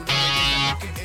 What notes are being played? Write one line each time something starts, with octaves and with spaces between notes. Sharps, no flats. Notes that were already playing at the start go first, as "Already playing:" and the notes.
C#3 G#4